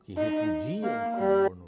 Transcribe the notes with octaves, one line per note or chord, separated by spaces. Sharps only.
D#4
A#3
G3